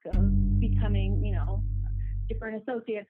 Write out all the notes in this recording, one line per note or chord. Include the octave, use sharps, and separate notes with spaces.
F#1 G2